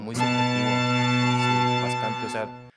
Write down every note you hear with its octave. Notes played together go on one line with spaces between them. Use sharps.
B2 A5